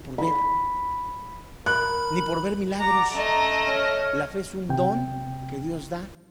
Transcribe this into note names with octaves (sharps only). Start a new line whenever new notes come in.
B5
A#4 B5 F#6
D5 F#5 A#5 D6
A3 C#4 D#5 A#5
C#5 F6
C3 G5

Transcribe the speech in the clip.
por ver, ni por ver milagros. La fe es un don que Dios da.